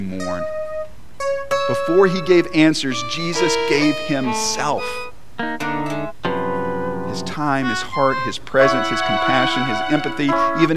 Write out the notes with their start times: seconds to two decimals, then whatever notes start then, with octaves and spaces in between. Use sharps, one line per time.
0.20 D#5
1.20 C#5
1.51 C#5 E6
2.90 D5
3.33 E4 A#4
3.79 D#5
4.24 A3
4.78 B4 D#6
5.39 A#3 D#4
5.60 D3 A#3 B3 D4 D#4
5.86 G#3 E5
6.25 F#2 C3 F3 B4
7.61 F#4
7.93 C6
8.10 C5
8.59 E4 C#5 E5 F#5
10.28 C#4 E4